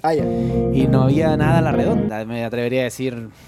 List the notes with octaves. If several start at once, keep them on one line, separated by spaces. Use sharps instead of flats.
A#2 F3 A#3
C2
A#2 F3 A#3
C2
C3 D#3 G#3
F2
D#3
A#2 F3
C2 D#3 G#3
C3 F3
D#3
F2
A#2 F3 A#3
D#3 G#3